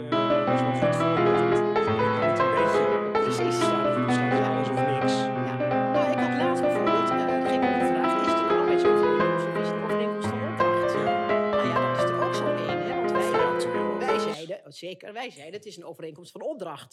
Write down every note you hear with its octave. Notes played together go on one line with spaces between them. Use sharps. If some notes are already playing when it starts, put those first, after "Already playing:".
Already playing: B2
G#3 E4
D4
B2 C4
E3 D4
E4
G#3 F4
G#4
F4
G#3 G#4
A4
A2
B4
F3 E5
C5
G#3 B4
G#4
G#3
A4
B2
F4
G#3 E4
D4
B2
B3
G#3 C4
C4
C3
C4
G#3 C4
B2
D4
G#3 C4
D4
B2
B3
F3 C4
D4
G#3
E4
F3 C4
C4
G#3 C4
B3
F3 C4
E4
G#3
E4
F3 G#4
F4
G#3 G#4
B4
E3 C5
G#3
G#3
A2
F3 C5
D5
G#3
F5
G#3 E5
D5
B2
C5
F3 D5
C5
G#3
D4
F3 F4
F4
G#3
C5
A4
F3 B4
G#3
G#3 A4